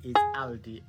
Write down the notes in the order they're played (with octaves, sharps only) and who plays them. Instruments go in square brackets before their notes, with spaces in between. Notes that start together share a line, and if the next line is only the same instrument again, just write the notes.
[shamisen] G#4